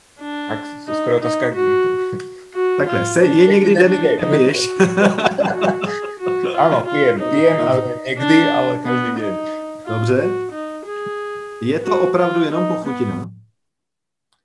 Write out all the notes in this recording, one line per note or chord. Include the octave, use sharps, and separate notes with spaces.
D4
D#4
D#4
F#4
F#4
F4
D4
D4
D#4
F#4
F#4
G#4
F#4
F4
F4
D#4
D4
B3
D#4
F4
F#4
D#4
G#4
F#4
F4
D#4
B3